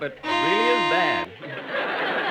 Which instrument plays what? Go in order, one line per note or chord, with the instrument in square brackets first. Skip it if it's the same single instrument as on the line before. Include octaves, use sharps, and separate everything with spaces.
[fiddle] D#4 F4